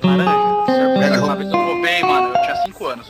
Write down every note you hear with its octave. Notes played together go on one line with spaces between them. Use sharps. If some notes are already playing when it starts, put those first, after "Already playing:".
F#3
G#4
C4
G3
F4
F#4
F5